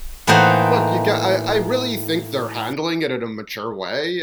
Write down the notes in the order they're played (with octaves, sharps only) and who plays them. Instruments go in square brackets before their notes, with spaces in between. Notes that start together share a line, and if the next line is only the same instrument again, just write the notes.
[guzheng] A2 E3 A#3 D#4 C5 F#5